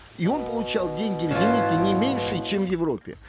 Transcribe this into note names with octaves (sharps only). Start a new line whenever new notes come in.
B2
G#2 E3 C#4 E4 F4